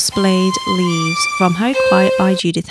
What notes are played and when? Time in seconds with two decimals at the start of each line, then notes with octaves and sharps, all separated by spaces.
0.13 C6
0.88 D6
1.73 C5